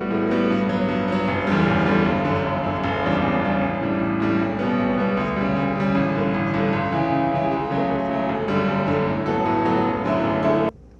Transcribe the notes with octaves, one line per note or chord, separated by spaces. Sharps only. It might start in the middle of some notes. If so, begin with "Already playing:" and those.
Already playing: A2 G3 B3 F#4
A2
G3 B3 F#4
G2
F#3 B3
G2
F#3 B3
F#1
E2 D3 G3
F#1
E2 D3 G3
G1
F#2 D3
G1
F#2 D3
F#1
E2 C#3 G3 D4
F#1
E2 C#3 G3 D4
A1
A2 G3 D4
A1
A2 G3 D4
B1
B2 G3 B3
B1
B2 G3 B3
D2
C#3 G3
D2
C#3 G3
A1
G2 D3
A1
G2 D3
C#2
C#3 E3
C#2
C#3 E3
C#2
C#3 F#3 A3
C#2
C#3 F#3 A3
G1
F#2 D3 G3
G1
F#2 D3 G3
A2
F#3 B3 F#4 A4
A2
F#3 B3 F#4 A4
F#1
F#2 D3 A3 E4
F#1
D3 A3 E4